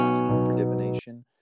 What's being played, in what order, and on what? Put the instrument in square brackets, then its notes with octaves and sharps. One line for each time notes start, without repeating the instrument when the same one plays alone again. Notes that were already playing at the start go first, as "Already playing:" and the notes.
Already playing: [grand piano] B2 F#3 B3 D#4 [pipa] C#4
[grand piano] B2 F#3 B3 D#4